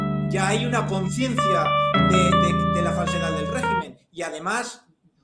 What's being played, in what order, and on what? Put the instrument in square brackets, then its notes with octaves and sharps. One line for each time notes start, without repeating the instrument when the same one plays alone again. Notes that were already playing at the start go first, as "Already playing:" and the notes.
Already playing: [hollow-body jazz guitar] D2 D3 G3 [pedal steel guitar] E5
[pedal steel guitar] D5
D5
[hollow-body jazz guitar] E2 C#3 G3 [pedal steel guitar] E5
[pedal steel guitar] E5
D5
D5
C#5
A#4